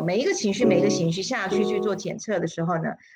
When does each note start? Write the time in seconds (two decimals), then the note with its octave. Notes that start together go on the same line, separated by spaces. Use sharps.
0.61 C#3 G#3 D#4 F#4 C#5
1.51 G#3 F#4 A#4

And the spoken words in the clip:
每一个情绪，每一个情绪下去去做检测的时候呢，